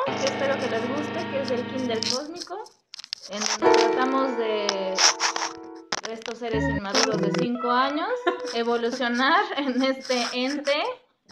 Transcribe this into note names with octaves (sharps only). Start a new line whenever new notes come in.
G#2 C3 A#3 A4
E4 F#4 A4 A#4
D#2 C#4 A#5
C4 E6
E3 F#3 B4
E5
B4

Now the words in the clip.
que espero que les guste, que es el Kinder Cósmico, en donde tratamos de estos seres inmaduros de 5 años evolucionar en este ente,